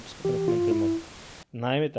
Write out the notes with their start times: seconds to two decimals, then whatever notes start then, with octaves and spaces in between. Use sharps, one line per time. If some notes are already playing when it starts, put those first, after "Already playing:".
0.25 E3 G4
0.48 F4
0.59 G2
0.71 E4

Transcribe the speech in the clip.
поскъпени в момента имотите. Наймите,